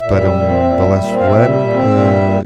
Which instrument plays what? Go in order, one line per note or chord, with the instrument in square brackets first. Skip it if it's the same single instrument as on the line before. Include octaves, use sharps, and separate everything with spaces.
[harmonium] A#2 E5
G3
A#2
C4
A#2
G3
A#2
C4
F5
A#2 E5
G3
A#2
C4
A#2
G3
A#2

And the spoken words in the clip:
para um balanço do ano eh,